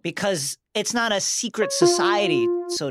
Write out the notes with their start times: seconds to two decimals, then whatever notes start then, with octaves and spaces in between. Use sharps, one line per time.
1.62 C#5
1.82 F4